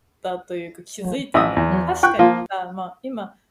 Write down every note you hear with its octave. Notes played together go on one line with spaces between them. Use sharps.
A1 E5 D#6
E2
G5 C#6 F#6
F3 A#3 F4